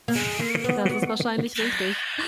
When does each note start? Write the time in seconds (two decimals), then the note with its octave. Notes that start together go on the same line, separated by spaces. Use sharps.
0.08 A#3
0.15 G#3
0.39 A#3
0.64 B3
0.89 B3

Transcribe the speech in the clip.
das ist wahrscheinlich richtig.